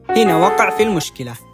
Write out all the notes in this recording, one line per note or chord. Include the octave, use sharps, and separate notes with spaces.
F#4
G#4
A4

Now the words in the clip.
هنا وقع في المشكلة